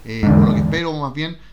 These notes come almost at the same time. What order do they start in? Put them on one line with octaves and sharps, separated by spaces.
G#2 D3 E2